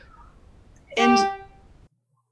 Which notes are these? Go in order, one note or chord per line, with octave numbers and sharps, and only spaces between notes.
G4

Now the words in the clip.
And